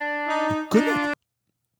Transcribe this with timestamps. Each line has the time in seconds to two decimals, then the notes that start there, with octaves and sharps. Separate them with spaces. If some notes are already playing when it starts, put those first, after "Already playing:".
Already playing: D4
0.27 D#4
0.75 D4 D#4
0.90 F4